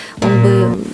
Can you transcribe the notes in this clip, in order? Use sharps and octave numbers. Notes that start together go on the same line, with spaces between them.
A#2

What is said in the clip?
он бы